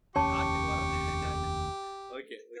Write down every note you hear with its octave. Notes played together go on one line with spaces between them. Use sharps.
F1 D#2 C#4 G4 C#5 A5 C#6